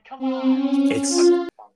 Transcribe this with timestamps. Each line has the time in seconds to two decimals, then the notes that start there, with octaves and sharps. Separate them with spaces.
0.18 C4
0.54 C#4
1.08 F4